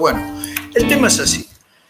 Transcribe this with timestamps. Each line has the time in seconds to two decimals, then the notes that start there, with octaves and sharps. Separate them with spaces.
0.12 F#2 A#3 D4 G5 A#5
0.79 G2 C#3 A3 B3 C#4 D4 E4
1.25 E2 C3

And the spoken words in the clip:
Bueno, el tema es así.